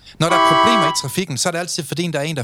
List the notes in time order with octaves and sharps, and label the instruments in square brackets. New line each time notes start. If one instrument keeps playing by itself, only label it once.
[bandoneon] E4 G4 C#6 [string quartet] B5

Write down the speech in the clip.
Når der er problemer i trafikken, så er det altid fordi, der er en, der